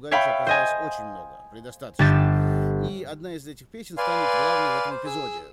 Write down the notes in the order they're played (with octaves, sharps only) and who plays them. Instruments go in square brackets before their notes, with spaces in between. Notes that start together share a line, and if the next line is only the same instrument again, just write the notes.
[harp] C#5 E5 F5 G5 B5
C5 D#5 G#5
G1 G4 A6 E7
[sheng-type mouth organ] B4 D5 F5 G#5 C6
C5
G#4 E6